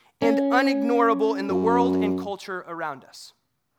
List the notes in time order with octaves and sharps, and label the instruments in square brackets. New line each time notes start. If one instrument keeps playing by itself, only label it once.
[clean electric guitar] C#4
[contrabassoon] F#2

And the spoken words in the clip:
and unignorable in the world and culture around us?